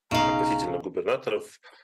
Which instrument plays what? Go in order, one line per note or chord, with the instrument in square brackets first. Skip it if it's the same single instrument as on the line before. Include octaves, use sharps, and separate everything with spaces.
[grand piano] B1 D#4 F#7 [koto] C#3 F5 [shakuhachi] A#5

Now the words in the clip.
относительно губернаторов,